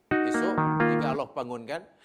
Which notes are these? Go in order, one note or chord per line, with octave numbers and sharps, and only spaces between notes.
D#4 F#4
A#3
D#3
A#3 F4